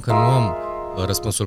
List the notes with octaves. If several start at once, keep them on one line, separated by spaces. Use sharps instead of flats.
G#3 F4 A#4 E5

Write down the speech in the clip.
că nu am uh, răspunsul